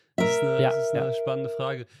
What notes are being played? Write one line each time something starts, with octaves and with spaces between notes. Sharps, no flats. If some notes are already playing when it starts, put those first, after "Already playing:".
A#4 E5